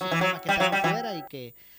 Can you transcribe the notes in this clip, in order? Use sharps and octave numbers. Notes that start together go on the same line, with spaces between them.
F#3
E3
F#3
G3
F#3
G3
E3